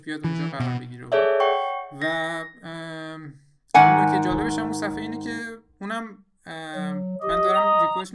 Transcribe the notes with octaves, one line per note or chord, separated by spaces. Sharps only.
E3
B2
G#4 A4 C#5 D5 E5
F#5 G5 C#6
A#6
G#2 D#3 F#5 G#5
F#3
G4 D#5
A#5 D#6